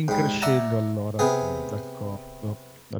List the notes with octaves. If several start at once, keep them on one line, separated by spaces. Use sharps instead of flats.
G#2 G3
D5 E5 F#5 A5 A#5
C3 B3 G#4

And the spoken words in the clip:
in crescendo allora. Mm. D'accordo, va